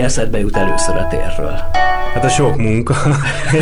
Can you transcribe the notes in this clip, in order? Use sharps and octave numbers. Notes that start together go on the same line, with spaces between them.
E4 G#5
F#4 D5 A5
D5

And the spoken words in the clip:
eszedbe jut először a térről? Hát a sok munka